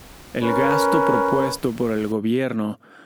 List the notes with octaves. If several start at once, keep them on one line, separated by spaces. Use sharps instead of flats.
C#4 A#4 B4